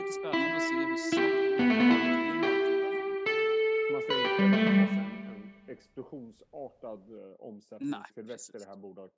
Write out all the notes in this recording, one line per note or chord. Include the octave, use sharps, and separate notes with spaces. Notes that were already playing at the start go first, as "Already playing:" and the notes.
Already playing: G4
E4
E4
G4
B3
A3
B3
E4
G4
A4
B4
G4
G3
A3
G3